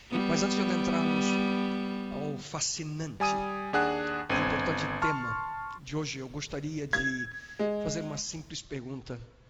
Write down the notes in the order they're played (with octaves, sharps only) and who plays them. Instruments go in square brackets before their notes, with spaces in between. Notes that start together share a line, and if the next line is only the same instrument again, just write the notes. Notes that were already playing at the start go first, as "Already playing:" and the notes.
[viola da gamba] G3 B3
[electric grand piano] G3 G#5 D#6 D#7
D#2 D4 G#4 F#5 F#6
G1 C4 D#7
A5 C6 C#6 F6
[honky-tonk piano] G#6
G#3